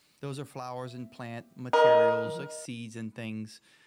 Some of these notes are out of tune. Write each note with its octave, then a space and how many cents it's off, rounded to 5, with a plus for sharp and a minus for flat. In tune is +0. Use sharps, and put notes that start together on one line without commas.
A#4 +25 D#5 +0